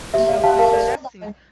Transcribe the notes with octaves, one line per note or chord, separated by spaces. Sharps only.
G4 E5
D5 F5
G4 F5 A5
A#4 F5 A5
D5